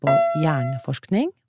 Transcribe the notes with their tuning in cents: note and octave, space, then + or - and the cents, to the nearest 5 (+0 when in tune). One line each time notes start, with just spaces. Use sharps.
E5 +40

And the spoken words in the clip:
på hjerneforskning